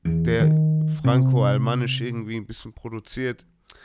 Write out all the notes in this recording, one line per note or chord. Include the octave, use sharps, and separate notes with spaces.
E2
D#3
C3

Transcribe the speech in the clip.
der franco-almanisch irgendwie ein bisschen produziert,